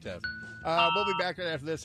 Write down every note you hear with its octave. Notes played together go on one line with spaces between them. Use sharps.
F#6
A#5 D6 E6 E7 F7 G7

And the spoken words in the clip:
test. Uh, we'll be back right after this.